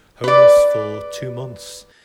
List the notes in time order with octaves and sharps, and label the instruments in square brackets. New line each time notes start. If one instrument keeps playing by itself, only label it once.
[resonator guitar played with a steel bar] B4 D5